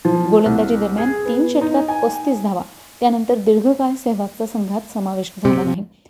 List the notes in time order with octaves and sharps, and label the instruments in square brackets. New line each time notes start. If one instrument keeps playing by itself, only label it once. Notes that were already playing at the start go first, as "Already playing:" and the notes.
[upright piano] F3
C2
G#4
B3
D#4
G#5
[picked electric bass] C3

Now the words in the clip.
गोलंदाजी दरम्यान तीन षटकात पस्तीस धावा. त्यानंतर दीर्घकाळ सेहवागचा संघात समावेश झाला नाही.